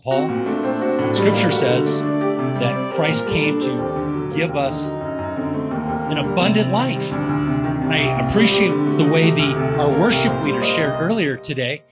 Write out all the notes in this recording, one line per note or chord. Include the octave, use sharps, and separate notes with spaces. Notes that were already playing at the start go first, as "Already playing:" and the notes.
C4 F#4
A#2
A3 D4
C4
F#4
A2
G3 D#4
A#3
F#4 A4
D3
A3 D5
D4
G4
C3
G3 D5
C4
G4 A#4
A#2
G3 A4
D4
C4 G4
D#2
D3
F#3
A#3
D#2
D3 D#4
F#3
F#2
F#2
D3 C4
A3
D#2 A#3
D#2
D3
G3
C3 C4
C3
D#3
G3
D2 D4
D2
C3
D#3
C2 C4
C2
A#2
G3
C4 G4
D3
A3 F#4
D#4
A3 G4
D2
C3 A4
D#3
A#3 A#4
C2
A#2 C5
G3
A#3 D#5
C2